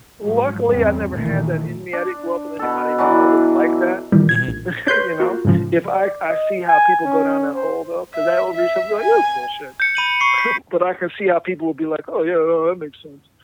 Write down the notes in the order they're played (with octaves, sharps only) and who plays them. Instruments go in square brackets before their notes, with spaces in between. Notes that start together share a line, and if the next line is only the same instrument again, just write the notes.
[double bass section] G#2 F3 F#3
E2 G2 C#3 G3 C4
A#1 F#2 A#2 D#3 E3 A3
[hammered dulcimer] D4
B2 A4
E3 F#3 D4
[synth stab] A#2 D#3 E3 G3
G#6
A#1
B4 C#5 C6 G6
A#3 F4 F#4
G#2 C#3 F3
[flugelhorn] D5
D#5
G#5
C#4
C5
[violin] E5
E5
G#5
[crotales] G6 C#7
[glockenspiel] B5 D#7 F#7
C#6 C7
B6